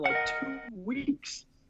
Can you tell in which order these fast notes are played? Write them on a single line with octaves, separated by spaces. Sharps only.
F#5 A#4 D#5